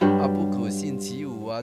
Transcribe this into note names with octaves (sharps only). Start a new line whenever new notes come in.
G2 F#3 G3 G4